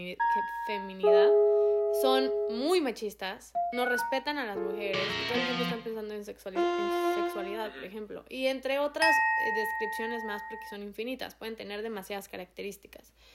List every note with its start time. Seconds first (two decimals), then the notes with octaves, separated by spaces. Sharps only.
0.20 A#5 G#6
1.03 G#4 E5
3.55 F5
3.73 C#7
3.85 F#6
3.99 A#5
4.55 F4 G#4 A4
4.94 G#3 D5
5.10 A#4 E5
5.35 F3 B3 C5
6.56 F4
9.02 A5 A#6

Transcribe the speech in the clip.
que feminidad, son muy machistas, no respetan a las mujeres y todo el tiempo están pensando en, en sexualidad, por ejemplo. Y entre otras eh, descripciones más, porque son infinitas, pueden tener demasiadas características.